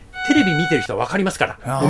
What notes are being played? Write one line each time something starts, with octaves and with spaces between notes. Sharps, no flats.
F#5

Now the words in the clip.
テレビ見てる人は分かりますから。